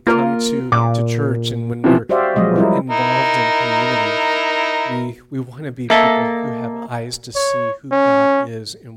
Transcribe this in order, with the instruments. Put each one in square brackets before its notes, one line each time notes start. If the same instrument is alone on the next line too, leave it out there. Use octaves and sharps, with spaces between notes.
[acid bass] A#3 [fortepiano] F4 A#4
[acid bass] A#2 [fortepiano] D6
[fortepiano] C3 E3 F3
[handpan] F#4 G4 C5 D5 E5 F5
F3 F#3 G#3 D#5
G3 E4 A#4
[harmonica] D#4 E4 A#4
[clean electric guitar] A#3 A4 [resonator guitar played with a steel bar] D#5 E5
[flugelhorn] C#5
C#4